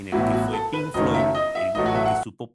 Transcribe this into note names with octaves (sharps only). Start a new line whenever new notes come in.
A1 A2 F#3 B3 E4 F#4
F#4
A4
B4
F#1 F#2 D#3 F#3 A3 D#5
E5
D#5
E5
A1 A2 F#3 A3 D#5
F#4
E5
F#5